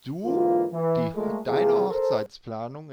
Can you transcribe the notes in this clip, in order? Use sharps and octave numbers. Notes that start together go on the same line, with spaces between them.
G#2 D3 E3 A#3 F4
E3
A#2 G#3 A3
E2 C3 F3 F4 G#4
A4 A#4 C5